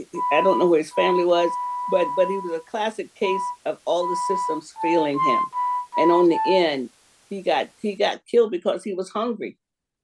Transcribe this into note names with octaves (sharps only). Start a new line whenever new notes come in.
B5
B5
B5
B5
B5
A5
C6
B5
B5
A5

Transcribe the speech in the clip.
I don't know where his family was but but he was a classic case of all the systems failing him. And on the end he got he got killed because he was hungry.